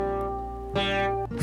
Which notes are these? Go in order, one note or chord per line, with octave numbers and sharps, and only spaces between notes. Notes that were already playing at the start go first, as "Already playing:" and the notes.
Already playing: G3
G3